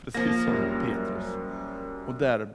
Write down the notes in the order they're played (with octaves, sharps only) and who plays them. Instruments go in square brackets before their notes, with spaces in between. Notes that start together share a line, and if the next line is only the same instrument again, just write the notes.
[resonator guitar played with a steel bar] F3 A#3 [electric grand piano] A#6
[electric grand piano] F#2 G3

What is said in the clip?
precis som Petrus. Och där